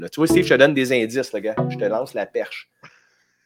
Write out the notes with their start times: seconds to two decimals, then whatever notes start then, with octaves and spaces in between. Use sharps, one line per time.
0.29 D2 C#3 E3 A3 E4
1.57 C#3 E3 B3 F#4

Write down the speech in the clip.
Là. Tu vois, Steve, je te donne des indices, le gars. Je te lance la perche.